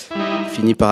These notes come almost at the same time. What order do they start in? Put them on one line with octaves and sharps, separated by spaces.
E4 G3 D#4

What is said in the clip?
finit par